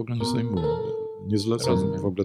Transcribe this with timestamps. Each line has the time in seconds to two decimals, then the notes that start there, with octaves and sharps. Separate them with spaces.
0.20 B2 A#4
0.57 A4
0.64 A#4
0.71 A4
1.64 C3 D#3 A#4